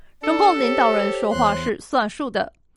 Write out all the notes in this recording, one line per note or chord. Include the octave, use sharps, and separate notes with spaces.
D4 A4
G4 C5 C#5
E2 C6 F#6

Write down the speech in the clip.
中共领导人说话是算数的。